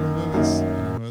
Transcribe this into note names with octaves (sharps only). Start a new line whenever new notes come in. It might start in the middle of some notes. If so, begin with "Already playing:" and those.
Already playing: F#2 D#3 A#3 D#4
F#2 D#3 A#3 D#4